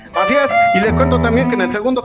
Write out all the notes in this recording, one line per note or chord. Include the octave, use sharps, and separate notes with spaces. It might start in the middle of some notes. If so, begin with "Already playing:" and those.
D5
F5
E2
B3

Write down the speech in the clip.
Así es, y le cuento también que en el segundo